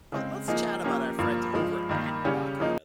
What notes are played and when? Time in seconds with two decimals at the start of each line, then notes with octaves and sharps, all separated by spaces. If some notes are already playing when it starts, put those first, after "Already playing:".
0.12 C#3 G#3 C4
0.48 F3 A#3 D#4 G#4
0.84 F3 A#3 C#4 G4
1.19 G2 F3 A#3
1.54 G2 F3 G#3
1.89 G2 D#3 A#3
2.24 C#3 G3 C#4 G4 C#5
2.60 C#3 F3 A#3 D#4